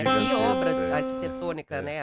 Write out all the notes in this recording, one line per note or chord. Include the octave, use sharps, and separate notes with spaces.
C4